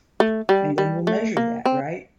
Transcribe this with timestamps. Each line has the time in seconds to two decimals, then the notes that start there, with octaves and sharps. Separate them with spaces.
0.20 A3
0.49 G3
0.78 G3
1.07 A3
1.37 A#3
1.66 C4